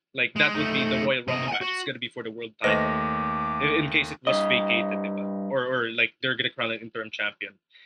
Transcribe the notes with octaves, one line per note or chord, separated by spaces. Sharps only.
G#3
A3 D#4
C3 D#5
F#5 G#5
F#4
D#2 A3 B4 C5 D#5 D6 A#6
G2 B2 D#5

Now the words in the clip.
Like that would be the Royal Rumble match. It's gonna be for the world title. In, in case it was vacated, diba? Or or like they're gonna crown an interim champion.